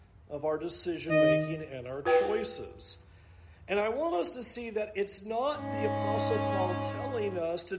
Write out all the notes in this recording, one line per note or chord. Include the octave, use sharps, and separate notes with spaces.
D#3 D#5
F4 B4 G5
G#2 C#4